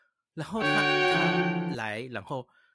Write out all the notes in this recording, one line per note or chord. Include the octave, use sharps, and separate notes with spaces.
D3 F#4 C#5 F#5 G5
D3 E3 F3